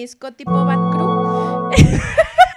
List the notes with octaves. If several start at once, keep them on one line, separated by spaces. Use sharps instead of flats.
A2 F3 B3 C#6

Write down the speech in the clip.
disco tipo Bad Crew.